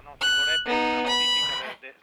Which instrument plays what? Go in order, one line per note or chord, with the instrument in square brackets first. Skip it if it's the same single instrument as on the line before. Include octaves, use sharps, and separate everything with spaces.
[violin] F#6
B3 D#4
B5